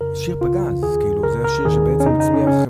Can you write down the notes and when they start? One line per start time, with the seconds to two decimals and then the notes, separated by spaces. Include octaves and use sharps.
0.01 F2 C#3 A#4
0.41 C#2 C#3 F4
0.83 D#2 D#3 G#4
1.23 C#2 C#3 A#4
1.44 A#4
1.65 D#2 D#3 G#4
2.00 C#4
2.06 F2 C#3 D#4
2.20 D#4
2.34 C#4
2.47 C#3 C#4